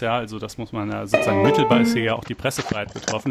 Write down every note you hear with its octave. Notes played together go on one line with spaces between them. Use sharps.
D#5
G3
A4
A#3